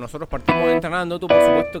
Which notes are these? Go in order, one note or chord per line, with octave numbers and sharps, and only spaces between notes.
E3 B3 E4 B4
B3 E4 B4 D5